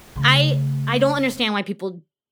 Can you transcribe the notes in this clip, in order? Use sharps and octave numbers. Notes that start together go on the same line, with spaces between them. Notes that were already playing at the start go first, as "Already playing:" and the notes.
C#3 A3